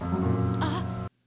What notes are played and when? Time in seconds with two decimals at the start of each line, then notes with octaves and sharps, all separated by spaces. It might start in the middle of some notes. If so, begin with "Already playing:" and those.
0.01 F2
0.12 F#2
0.22 A#2
0.33 A#2